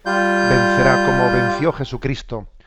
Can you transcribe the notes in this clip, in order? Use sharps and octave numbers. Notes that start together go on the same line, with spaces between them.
G3 F4 G6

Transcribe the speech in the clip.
vencerá como venció Jesucristo